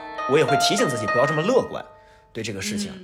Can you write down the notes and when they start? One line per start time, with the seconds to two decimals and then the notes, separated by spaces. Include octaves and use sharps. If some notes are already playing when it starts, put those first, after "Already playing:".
Already playing: D#3 A3
0.18 D#5
0.48 F5
0.78 D#5
1.08 D#5